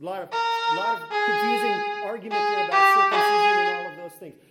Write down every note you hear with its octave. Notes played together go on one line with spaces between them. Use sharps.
A#4
G#4
G#4
G4
G#4